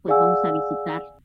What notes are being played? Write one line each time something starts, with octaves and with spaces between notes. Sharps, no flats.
G#4 D5 F5 F#5 G#5 E6